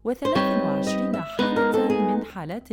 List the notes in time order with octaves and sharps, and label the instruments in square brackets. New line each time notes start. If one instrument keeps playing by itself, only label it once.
[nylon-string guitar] C5
[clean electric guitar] G3 C4 D#4 G4 B4 [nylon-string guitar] C#5
[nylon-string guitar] D#5
E5
[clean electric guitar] G#3 B3 D#4 [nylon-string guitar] B4
[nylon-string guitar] A#4
A4
G#4